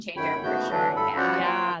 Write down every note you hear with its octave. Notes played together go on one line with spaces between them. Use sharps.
F#2 D3 D#3 C#5 G5 B5
G#2 C#3 A3 B3 F#4 G6
D3 E3 F#3 D4
G2 A4 B5
F3 C#4 F#4 C5 D5 F#5
A#3 F4 C5 G5 G6